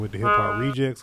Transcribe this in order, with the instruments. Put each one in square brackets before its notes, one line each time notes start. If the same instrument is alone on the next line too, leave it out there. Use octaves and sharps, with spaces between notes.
[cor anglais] G#3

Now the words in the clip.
with the hip hop rejects.